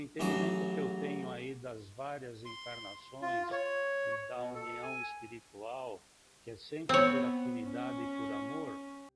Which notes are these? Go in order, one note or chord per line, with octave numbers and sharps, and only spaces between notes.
A1 C#3 F#3 D6
C6
F4
C#5
B2
A4
G#5
B3 C4 C#5
C#4